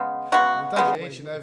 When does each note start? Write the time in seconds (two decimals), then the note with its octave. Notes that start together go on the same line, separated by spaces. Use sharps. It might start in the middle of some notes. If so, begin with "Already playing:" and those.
Already playing: C#3 G#3 B3
0.32 C#3 G#3 B3 F#4
0.76 C#3 G#3 B3